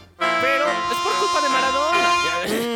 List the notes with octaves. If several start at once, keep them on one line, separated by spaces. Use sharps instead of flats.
A#2 F3 E4
A2 F3 F4
B2 F#3
G#2 E3
A2 E3 F4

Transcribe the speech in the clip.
Pero es por culpa de Maradona.